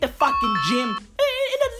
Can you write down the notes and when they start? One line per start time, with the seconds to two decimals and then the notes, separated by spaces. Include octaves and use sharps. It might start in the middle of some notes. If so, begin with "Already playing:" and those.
0.21 C#6
0.32 C#6
0.44 E6
0.55 A6